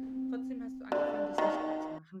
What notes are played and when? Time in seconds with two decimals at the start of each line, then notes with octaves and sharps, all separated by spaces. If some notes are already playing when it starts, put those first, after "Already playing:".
Already playing: C4
0.92 D3
1.38 D#3